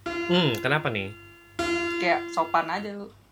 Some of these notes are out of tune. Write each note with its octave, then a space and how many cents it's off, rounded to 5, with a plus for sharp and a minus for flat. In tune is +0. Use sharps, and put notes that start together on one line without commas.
F4 -40
F4 -40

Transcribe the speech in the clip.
Hmm, kenapa nih? Kayak sopan aja lu.